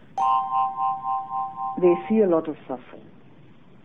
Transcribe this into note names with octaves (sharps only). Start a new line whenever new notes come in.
G5 A#5 C6